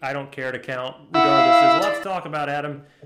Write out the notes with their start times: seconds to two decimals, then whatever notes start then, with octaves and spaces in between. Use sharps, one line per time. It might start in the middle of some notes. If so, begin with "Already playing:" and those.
1.14 E4 F#5
1.35 F5
1.79 D5